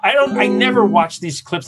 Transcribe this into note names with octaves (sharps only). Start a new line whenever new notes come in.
G#3 C4 F#4 G4 B4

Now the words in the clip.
I don't. I never watch these clips.